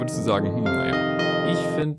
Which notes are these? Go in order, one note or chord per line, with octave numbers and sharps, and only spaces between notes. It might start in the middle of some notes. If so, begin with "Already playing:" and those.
Already playing: C3 D#3 D#5
F2
F2
C3 F5
D#3 D#5
F2 D#5
F2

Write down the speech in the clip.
würdest du sagen, hm, naja? Ich finde,